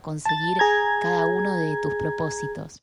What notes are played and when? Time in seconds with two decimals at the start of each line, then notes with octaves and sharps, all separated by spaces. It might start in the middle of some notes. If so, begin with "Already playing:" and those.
0.25 A5 A6
0.59 G#4 A#5 G#6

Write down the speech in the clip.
conseguir cada uno de tus propósitos,